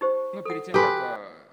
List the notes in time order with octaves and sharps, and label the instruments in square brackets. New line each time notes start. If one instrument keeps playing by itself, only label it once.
[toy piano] D#4 G4 C5
A4 F#5
[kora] G4 B4 [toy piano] A4 G#5 C6